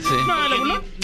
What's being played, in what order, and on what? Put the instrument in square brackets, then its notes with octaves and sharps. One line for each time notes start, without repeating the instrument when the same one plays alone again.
[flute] D6